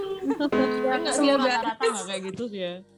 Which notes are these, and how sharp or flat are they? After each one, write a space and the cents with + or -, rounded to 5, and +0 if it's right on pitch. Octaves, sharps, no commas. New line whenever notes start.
G#3 +45 B3 +45